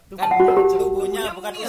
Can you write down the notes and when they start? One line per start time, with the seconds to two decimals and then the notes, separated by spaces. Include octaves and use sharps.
0.23 A5
0.31 F#5
0.40 F#4
0.48 A#4
0.57 G4